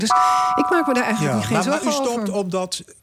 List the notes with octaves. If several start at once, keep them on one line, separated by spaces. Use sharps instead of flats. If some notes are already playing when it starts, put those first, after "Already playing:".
F#5 B5 C#6 D6 E6 F#6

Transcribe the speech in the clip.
Dus ik maak me daar eigenlijk ja, niet geen maar, zorgen maar u stopt over. omdat...